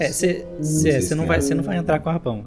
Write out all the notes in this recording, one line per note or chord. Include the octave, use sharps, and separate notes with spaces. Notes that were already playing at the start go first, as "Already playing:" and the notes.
F3
D#3
C#3